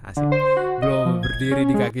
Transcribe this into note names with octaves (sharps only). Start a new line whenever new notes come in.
D3
C5
F#4
D#5
F3
G#6
C#4
G#3